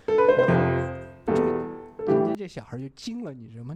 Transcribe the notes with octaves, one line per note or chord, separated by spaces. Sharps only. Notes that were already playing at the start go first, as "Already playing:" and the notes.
A4
B4
C5
C5
F2 C3 F3
E2 B2 G3 A4
A4
A2 E3 G3 G4